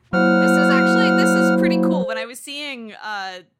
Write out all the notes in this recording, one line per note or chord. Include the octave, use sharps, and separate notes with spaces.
F#3 A#3 E4 C5 F#5 F6